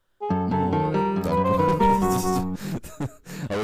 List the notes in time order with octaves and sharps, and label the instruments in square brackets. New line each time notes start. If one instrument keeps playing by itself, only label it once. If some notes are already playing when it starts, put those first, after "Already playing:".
[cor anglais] G#4
[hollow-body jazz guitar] F#2 [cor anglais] A4
[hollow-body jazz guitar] F#2 [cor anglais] A4
[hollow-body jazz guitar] D#3 [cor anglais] A4
[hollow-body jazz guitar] G3 [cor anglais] A#4
[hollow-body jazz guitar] F#2
[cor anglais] B4
[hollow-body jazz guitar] F#2
[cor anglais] C5
[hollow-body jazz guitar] D#3 [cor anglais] B4
[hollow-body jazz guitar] G3 [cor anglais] A#4
[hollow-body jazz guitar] F#2 [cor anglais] F#4
[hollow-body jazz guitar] F#2 [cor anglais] F#4